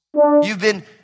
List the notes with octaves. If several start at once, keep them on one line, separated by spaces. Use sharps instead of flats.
D4